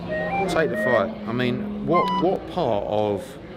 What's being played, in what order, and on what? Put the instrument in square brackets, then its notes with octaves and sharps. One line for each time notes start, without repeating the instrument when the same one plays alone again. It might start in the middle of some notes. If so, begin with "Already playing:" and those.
Already playing: [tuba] F3
[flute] D#5
G5
F5
D5
[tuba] A3 [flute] D#5
[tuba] G#3
[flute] C6
[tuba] F#3 [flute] B5